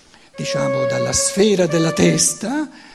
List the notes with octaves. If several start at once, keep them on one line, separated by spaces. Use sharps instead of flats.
C#5
D5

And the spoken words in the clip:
diciamo, dalla sfera della testa,